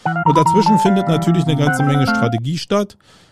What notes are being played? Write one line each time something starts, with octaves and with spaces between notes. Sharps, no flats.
E3 F#5
F5
E3 A#5
B5
E3 A#5
G3 A5
G3 F5
E3
E3
C3
C4 F#5
G5
C4
F#5
A3 F5